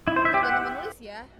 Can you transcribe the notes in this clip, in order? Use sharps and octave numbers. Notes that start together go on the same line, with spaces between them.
E4
C5
E5
G4
F#5